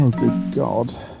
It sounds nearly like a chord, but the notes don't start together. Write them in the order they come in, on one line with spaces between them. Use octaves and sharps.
F3 C#4 A#3 F#3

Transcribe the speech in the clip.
Oh, good God.